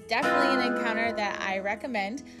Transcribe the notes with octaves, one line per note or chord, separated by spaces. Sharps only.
G#3 C4 E4 F4 B4 D#5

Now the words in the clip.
definitely an encounter that I recommend.